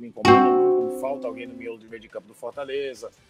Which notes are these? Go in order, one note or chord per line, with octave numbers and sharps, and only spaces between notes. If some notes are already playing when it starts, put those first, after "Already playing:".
C4 F#4